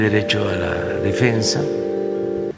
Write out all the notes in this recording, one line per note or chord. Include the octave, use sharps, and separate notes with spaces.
G3 A#4 D5
D4 F4 A4 C5
G3 A4
G4 A#4
D4 F4
A4
G3 A4
D4 F4 G4 A#4
G3 A4
G4
A4
D4 F4